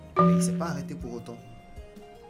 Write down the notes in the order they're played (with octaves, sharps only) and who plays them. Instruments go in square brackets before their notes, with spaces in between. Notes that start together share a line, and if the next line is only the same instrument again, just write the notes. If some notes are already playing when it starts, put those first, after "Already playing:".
[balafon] F3 F#4